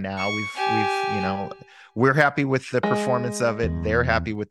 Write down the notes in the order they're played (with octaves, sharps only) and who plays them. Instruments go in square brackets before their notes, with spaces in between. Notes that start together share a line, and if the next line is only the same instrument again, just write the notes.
[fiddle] C#6
G4 G#5
[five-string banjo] G#3
[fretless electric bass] E2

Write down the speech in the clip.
now. We've we've you know we're happy with the performance of it. They're happy with